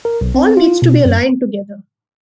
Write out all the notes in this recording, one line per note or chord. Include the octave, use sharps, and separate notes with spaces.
A#4
B1
C4
F4
B2
F#2